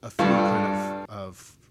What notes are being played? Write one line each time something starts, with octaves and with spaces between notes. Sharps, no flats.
G2 G3 D4 F4 A4 C#6